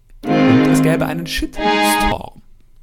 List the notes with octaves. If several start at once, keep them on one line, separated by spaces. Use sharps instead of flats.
D#3 G#3 C4 F4
G#3 D#4 G#4